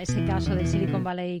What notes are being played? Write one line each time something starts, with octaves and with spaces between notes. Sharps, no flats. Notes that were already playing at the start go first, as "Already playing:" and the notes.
B2
E3
E2
E2 D3
B2 E3
E3
B2 D3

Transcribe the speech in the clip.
ese caso del Silicon Valley